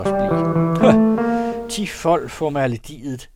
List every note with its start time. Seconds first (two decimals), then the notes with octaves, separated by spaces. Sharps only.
0.05 G3
0.31 E3
0.56 E3
0.81 A3
1.18 A#3